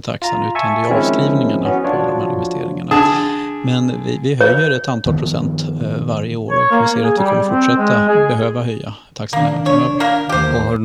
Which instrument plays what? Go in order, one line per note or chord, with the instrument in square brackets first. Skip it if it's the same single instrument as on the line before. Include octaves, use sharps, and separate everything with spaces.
[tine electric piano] F4 A#5
E5 G#5 A5 C#6
D#3 F3 G#3 C4 C#4 E4
B3 C#4 F#4
F3 D4 F4 F#4 C#5
[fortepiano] D3 G#4 A5 D#6
[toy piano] C#5
[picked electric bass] G2 D#3 F3 B3
[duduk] C#5
A#3
G#4
G3
C4
G#3
G#4
[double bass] D#3 D4 [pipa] A#3
[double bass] D4 [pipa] C#5
[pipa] A#3 A#4
[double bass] D#2 A#3 [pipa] G4 C5